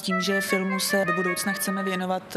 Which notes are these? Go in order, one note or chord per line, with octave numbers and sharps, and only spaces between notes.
E5
D5
C#5
C5
D5
D#5
C#5
D5
D#5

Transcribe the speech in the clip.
tím, že filmu se do budoucna chceme věnovat